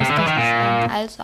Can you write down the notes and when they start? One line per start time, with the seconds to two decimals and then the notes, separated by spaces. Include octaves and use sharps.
0.01 C3
0.10 D3
0.18 E3
0.27 D#3
0.36 A#2